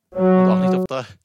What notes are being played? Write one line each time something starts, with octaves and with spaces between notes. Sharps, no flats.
F#3